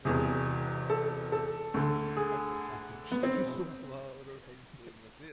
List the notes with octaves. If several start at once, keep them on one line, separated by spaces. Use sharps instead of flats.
E1 E2 C3 G#4
A4
A4
D2 D3
G#4
B3
C4